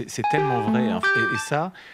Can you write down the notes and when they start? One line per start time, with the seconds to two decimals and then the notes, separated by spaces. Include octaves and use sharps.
0.24 G#5
0.38 G4
0.67 A3
1.03 G4 D6 G6
1.35 A5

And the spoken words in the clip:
tellement vrai. Hein. et, ça,